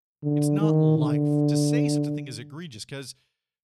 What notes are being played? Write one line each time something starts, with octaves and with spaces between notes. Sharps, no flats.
D3
D#3
D3